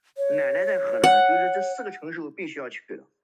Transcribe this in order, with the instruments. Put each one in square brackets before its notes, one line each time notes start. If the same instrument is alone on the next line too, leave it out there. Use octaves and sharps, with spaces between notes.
[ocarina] C#5
[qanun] F#5